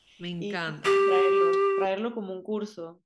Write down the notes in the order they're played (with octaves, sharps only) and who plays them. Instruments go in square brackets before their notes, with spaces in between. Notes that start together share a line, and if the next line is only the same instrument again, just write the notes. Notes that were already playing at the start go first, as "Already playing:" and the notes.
[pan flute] G4